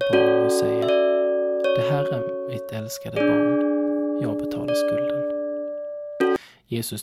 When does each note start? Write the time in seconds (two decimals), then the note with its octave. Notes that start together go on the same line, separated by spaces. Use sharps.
0.01 C#5
0.13 C#4 F#4 A4 D5
0.82 E5
0.89 D5
1.64 C#5
3.16 D4 G#4 D5
4.68 D5
6.20 C#4 F#4 A4